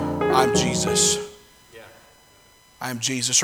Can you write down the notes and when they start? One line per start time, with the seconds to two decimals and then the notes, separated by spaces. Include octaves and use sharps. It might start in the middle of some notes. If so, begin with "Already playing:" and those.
Already playing: F1 F2 D3
0.21 G#4
0.30 F#4
0.38 G#4
0.54 F1 D#2 D#3 F#3
0.87 G#4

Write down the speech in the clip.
I'm Jesus. I am Jesus.